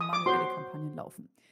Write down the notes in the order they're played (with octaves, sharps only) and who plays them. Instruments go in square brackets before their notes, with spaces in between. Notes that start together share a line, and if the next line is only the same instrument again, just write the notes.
[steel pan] D#6
D6
F#4 C5 C6